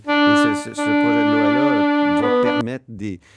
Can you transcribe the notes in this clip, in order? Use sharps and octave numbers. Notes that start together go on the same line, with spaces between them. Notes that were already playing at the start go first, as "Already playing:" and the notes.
D4
D4
B3
D4